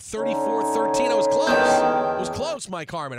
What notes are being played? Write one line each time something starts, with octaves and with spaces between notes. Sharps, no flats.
D3 C#4 D#4 C#5
E2 D#3 G5 A5 G6